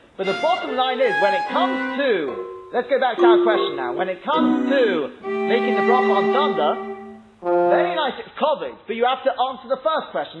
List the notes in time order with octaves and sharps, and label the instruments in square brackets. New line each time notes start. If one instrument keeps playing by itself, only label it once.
[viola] F5
A4
G#5
C4 B4
[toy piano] F#4 A#4
F4 D6
G4 A#4
[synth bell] B3 C#4 D#4 F#4 B4
[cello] A3 G4
[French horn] F3